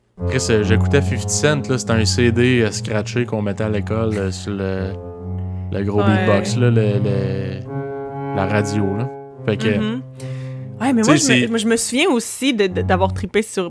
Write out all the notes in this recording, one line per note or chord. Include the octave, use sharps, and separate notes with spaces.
F2
F#2
G#2
F#2
G#2
A#2
G#2
F#2
F2
F#2
G#2
A#2
C3
C#3
C#3
C3
C3
G#2
F#2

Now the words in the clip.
Chris, j'écoutais 50 Cent, là, c'était un CD scratché qu'on mettait à l'école sur le, le gros Ouais. beatbox, là, le, le- la radio, là. Fait que... Mhm. Ouais, mais moi je, me, je me souviens aussi d'avoir trippé sur.